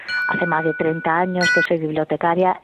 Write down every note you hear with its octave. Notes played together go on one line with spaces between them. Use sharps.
F#6 D7 F#7
F#6 B6 D#7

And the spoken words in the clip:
Hace más de 30 años que soy bibliotecaria.